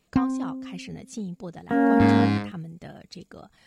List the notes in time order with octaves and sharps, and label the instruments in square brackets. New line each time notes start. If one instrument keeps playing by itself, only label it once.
[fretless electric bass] C4
[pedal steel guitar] A#3 [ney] C#4
[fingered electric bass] G#2